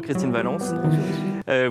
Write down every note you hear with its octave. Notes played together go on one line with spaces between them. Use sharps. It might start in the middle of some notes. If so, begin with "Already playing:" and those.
Already playing: E4
F#3 G3
G4
B3
D#3 E4
G3